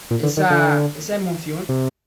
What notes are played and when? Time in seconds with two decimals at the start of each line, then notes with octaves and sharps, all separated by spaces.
0.11 A#2
0.23 D3
0.37 D#3
0.50 D3
1.69 C3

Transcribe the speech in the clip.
esa, esa emoción